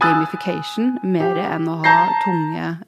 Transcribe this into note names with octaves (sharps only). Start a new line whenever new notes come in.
G#5 B5 D#6 E6 F#6 A6
G4
A5 A#5 G6 A#6 C7